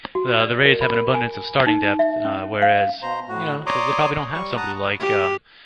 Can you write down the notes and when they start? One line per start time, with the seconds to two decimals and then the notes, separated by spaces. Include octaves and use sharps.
0.15 F#4
0.40 D5
0.65 A#4
0.81 B5
0.94 A#4
1.14 G#5
1.67 D#4
1.99 E5
2.25 C#4
2.62 F5
3.02 B2 C5 A#5
3.29 A2 F#4
3.66 C#5 D5 A#5 C6 D6 D#6
4.34 G3 C#6
4.57 F#5 A5 A#5 D#6
4.99 G4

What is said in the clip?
that uh, the Rays have an abundance of starting depth, uh, whereas you know they, they probably don't have somebody like um,